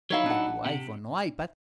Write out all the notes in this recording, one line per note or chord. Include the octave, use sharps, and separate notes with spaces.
F#3 D#4 E4 C#5 E5 F5
D4 F#5
C3